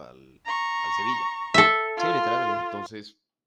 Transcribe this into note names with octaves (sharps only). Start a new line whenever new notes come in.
A#5 C#6
A4 E5
F4